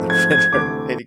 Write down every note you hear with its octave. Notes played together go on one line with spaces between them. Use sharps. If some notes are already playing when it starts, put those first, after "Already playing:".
Already playing: G#2 F3 A3 C4
G#6
G#6
D2 C3 E3 A3 D6